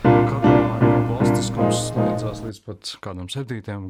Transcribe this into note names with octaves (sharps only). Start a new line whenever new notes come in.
C2 A#2 G3 D4 F4
C2 A#2 G3 D4 F4
C2 A#2 G3 D4 F4
C2 A#2 G3 D4 F4
A#2 F3 G#3 D#4
A#2 F3 G#3 D#4